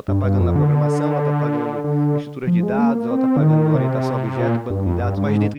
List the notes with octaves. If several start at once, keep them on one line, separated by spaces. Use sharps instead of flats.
G2
G2
F2
D3
D3
F3
G#3
A#3
A#3
C4
D3
D#3
C3
A#2
G2
F2
G2
G2
G#2